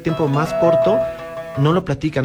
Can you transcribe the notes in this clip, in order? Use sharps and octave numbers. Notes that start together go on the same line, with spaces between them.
B2 E5
B3
F5
F#3 E5
B2
E3
E3
E3
E3
A2